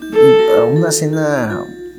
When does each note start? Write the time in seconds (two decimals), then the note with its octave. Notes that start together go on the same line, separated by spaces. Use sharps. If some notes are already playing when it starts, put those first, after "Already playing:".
0.14 A4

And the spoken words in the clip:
eh, Una cena